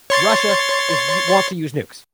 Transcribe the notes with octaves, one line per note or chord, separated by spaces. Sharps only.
C#5 C6 A6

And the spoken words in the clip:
Russia is wants to use nukes.